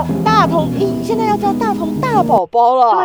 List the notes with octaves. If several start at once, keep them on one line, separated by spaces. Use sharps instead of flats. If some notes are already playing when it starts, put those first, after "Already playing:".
Already playing: E2
C3 F3 G#3 C#4
E2
C3 F3 G#3 C#4
B2
G3 B3 E4
B2
G3 B3 E4
G#3
B3 D#4
G#3
B3 D#4
D3
F3 A#3 D4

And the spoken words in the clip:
大同一现在要叫大同大宝宝了。